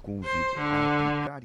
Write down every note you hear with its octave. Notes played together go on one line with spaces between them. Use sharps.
C5
D3